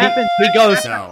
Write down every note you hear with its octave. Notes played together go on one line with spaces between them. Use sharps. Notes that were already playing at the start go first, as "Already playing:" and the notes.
Already playing: F5
D#5